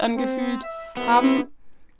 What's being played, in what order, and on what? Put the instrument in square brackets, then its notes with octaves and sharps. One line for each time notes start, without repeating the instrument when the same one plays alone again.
[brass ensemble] C4
E5
[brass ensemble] C2 E4 [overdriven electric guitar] B3